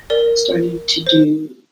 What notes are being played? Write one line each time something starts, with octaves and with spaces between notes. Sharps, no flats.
A#4 D5
C5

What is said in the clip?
I've started to do